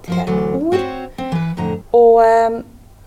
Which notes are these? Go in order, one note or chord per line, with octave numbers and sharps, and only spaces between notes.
F3 A#4 C5
D2 E3 F#3 D5
C4 F#4 C5 C#5
C4
E3 B4
F2 A2 D3 A#5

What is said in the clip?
et helt ord. Og eh,